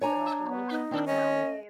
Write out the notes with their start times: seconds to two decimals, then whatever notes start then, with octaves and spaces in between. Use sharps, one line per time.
0.01 D4 C#5 G#5 A#5
0.42 B3
0.71 D#4
0.91 D#3 C4 D4
1.06 C#4 D#5